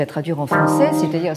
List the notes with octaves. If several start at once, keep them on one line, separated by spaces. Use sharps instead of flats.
D#3 F3 G3 D#4